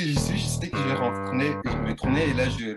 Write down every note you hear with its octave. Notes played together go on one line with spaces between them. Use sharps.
D#1
G2
D1 A#2
G#1 F#2